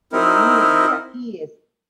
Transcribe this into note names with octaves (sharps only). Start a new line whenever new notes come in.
C4 D#4 E4 A#4